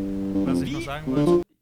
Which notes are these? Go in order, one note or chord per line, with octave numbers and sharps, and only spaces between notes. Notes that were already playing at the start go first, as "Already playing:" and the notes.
Already playing: G2
G2
F2
C3
D3
F3